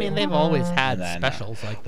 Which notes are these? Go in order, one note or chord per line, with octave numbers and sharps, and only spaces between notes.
D#3
D4
F3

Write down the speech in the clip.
mean, they've always had then, uh, specials like that.